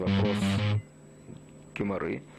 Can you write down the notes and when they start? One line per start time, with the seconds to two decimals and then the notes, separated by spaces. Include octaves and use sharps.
0.08 G2
0.25 G#2
0.42 G2
0.58 G#2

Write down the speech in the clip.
вопрос Геморы,